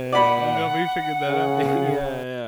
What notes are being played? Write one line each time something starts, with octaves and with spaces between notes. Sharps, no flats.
D5 F#5 B5
C#3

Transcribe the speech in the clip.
yeah, yeah. We figured that out for yeah,